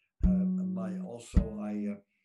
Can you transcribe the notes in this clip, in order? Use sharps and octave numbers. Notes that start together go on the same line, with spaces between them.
F#3
G#3